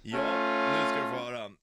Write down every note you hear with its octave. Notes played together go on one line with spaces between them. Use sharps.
A3 C#4 F4